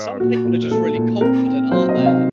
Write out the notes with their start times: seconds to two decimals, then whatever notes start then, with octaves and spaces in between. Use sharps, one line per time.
0.20 A#2 F#4
0.45 A#2
0.71 A3 A4
0.95 A#2
1.21 C4 A#4
1.46 C4
1.72 F#3 C5
1.89 D#5
1.97 C3
2.06 F5